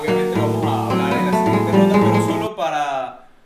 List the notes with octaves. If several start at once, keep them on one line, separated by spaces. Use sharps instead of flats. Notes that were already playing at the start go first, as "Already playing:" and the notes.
F#3 A#3
A2
A2
F#3 C4
B3
F#3
A3
A2
G#3
F3 G3
G#3
A2
G#3
A2